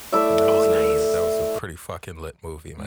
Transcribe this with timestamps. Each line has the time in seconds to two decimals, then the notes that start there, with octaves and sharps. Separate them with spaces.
0.12 A3 E4 D5 E5